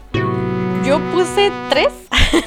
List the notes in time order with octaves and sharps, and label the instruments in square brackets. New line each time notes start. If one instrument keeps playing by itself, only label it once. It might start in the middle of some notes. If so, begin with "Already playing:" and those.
[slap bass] A2 C3 [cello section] F#3 [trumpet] B3 [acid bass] F#4